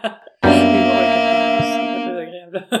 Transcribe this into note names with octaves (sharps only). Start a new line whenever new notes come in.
F#2 G3 A#3 B3 D4 E5